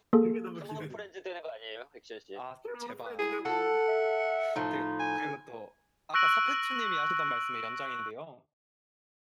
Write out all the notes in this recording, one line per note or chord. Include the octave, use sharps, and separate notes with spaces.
A#3 G#4 A4
E4 G#4
A4 F#5
E5
A2 F3 D#4 F4
G#5
C#6 E6 F#6 A#6 D7 F#7